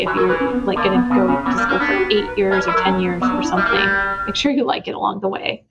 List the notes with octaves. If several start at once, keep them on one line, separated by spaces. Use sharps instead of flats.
E3 F#4
F#3 A#4
E3 B4
C#4
B3
D3 A#3
B3
C#3 B3
C#3 C#4
E3 B3
G3 A#3
A#3 C#4
B3 D4
G4
F#4
A#4
B4
C#4 B4
D5
E4
A#4
F#3
C#4
B3
F#3 B3
D4
E4
G3 E4
A#3 A#4
G3 G4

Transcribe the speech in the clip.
If you're like going to go to school for eight years or 10 years for something, make sure you like it along the way.